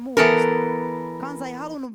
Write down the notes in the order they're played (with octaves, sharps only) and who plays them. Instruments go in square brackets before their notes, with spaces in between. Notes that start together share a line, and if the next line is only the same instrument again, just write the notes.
[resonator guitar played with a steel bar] E3 B3 A4 A#4